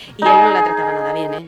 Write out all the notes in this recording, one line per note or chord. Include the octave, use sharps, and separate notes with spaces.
D#4 G#4